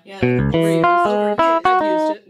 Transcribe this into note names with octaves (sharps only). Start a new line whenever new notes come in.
B2
C#2
E3
F4
G#3
E4
F#4
D#4